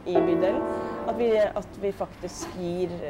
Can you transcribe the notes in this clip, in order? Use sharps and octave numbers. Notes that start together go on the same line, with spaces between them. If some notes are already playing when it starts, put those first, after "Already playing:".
B1 A#2 F3 A3 D4 E4 F#4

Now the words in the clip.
i bydelen, at vi, at vi, faktisk gir,